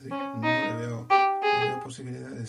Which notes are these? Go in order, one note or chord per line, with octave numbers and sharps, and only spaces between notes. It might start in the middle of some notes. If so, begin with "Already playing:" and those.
C#4
D#4
G4
G#4